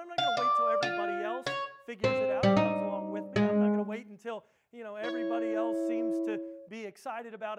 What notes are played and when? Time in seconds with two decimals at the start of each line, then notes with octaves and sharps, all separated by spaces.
0.18 F5
0.37 D5
0.83 F4
1.46 C#5
2.04 C4
2.43 G3
2.57 D#4
3.36 G#3
5.03 E4 C#5